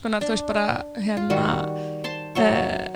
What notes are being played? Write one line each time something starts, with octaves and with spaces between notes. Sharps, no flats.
D4
F4
D#3 G3 F#4
C5 A5 C6
F#3 C5 C#6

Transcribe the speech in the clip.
konar þú veist bara hérna uh,